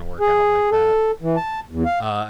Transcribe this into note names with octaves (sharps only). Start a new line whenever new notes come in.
G#4
A4
E3
A5
E2
F5